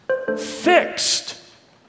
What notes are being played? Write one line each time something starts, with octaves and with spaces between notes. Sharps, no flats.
C5
A3 D4 A4 C5
A3 C4 F#4 A4